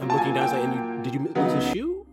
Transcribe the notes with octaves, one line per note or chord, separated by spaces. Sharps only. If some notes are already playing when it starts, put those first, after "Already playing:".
Already playing: A#2 F#3 A#3
A5
G#5
G5
C#3 F#3 B3 D#4